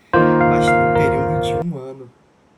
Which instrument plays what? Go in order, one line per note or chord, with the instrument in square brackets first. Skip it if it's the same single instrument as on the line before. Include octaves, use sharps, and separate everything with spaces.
[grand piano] D#3 A#3 F4 [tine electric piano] C5
[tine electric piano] F5
F5
A#4